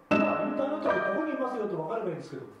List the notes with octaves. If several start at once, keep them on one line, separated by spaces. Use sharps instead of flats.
G#3 D4 D#5 E6 E7
D5 D#5 D6 G6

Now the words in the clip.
今はインターネットでここにいますよと分かればいいんですけど